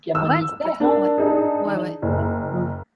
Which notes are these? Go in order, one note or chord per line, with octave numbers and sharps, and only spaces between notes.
E6
D4 A#4
D4 D#4 G#4
F#1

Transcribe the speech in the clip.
qu'il y a moins ouais, de mystère. Complètement, ouais. Ouais, ouais. Mmh.